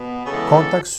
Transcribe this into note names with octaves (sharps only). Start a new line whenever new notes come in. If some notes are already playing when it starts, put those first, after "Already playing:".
Already playing: B2 B3
C#3 E3 G#3 B3 A4